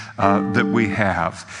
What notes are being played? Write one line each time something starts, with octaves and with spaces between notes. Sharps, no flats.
G3 D4 A4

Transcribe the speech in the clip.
uh, that we have.